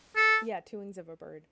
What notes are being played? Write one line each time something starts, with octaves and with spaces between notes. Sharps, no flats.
A4